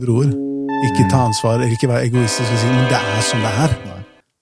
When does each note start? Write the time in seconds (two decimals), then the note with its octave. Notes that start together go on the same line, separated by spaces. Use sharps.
0.10 C#3
0.69 A5
2.15 C3 B3 D4 D#4 C5 E5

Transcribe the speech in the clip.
broer. Ikke ta ansvar, eller ikke være egoistisk og si men det er sånn det er. Nei.